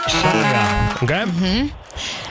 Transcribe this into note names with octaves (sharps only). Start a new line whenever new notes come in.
E3
F#3
A2
G#3
G#3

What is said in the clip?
Saga. Ok, um,